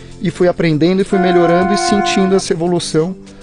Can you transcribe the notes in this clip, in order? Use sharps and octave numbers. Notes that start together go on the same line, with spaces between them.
F4 F#5